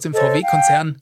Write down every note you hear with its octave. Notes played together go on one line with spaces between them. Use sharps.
A4 C5 C#5 D#5
F5 G5